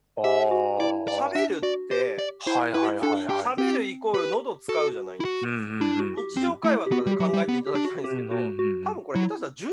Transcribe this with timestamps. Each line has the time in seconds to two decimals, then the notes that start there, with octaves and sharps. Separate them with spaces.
0.24 G4 E5
0.51 F#4
0.80 E4 D5
1.08 D5
1.35 D4 E5
1.63 F#4 D5
1.91 G4 C5
2.18 D5
2.47 E4 C5
2.74 E4 B4
3.03 D4 A4
3.30 G4
3.58 C4 G4
4.14 G4 B4
4.69 F#4 A4
5.20 E4
5.25 F#4
5.81 D4 E4
6.00 F#4
6.17 G4
6.37 C4
6.64 A3 E4
6.86 G4
6.92 B3 F#4
7.07 G3
7.11 G4
7.20 F#3
7.29 G4
7.34 G3
7.49 B3
7.67 G4
7.75 D4
7.85 F#4
8.04 G4
8.31 F#4
8.59 F#4
9.14 F#3 E4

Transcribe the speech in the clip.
あ。喋るって、別にはいはいはいはい。喋るイコール喉使うじゃないんですよ。日常会話とかで考えていただきたいんですけど、多分これ下手したら10